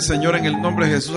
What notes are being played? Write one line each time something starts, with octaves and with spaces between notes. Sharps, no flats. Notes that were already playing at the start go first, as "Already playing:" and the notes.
Already playing: D#3
G3 F5
F#5
G#2
G#5
G#2
A5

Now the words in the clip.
Señor, en el nombre de Jesús